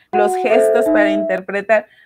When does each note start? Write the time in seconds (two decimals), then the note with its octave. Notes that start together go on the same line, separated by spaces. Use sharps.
0.13 F#4 F#5
0.50 A4 C5 E5
0.86 D#4 E5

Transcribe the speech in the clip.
los gestos para interpretar,